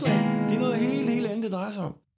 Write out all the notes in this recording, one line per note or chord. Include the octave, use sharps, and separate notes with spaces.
B2 D#3 E3 G3 G#3 A#3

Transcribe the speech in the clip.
Så, det er noget helt, helt andet, det drejer sig om,